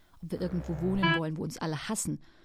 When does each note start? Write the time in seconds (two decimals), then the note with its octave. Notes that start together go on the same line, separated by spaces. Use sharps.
0.36 C2
1.03 D#3 E4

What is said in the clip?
Ob wir irgendwo wohnen wollen, wo uns alle hassen.